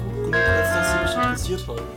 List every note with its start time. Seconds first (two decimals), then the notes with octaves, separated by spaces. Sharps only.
0.15 G#4
0.33 A#4 C5 E5 G#6
0.69 F3 D4 F4
1.16 B3